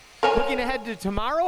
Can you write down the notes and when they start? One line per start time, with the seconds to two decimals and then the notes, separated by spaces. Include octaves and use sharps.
0.23 A#4 C#5 G#5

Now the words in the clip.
Looking ahead to tomorrow,